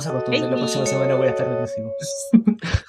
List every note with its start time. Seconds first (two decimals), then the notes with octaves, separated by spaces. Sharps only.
0.10 F#4 A4 D#5
0.86 C#5